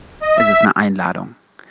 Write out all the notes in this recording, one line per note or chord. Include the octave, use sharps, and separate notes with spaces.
D#5
E5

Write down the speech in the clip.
es ist eine Einladung.